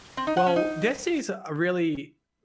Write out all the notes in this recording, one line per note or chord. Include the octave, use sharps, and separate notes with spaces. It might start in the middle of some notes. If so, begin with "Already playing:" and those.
C4
D#4
F#5
C#4
D#4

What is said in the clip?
well, Destiny's a really,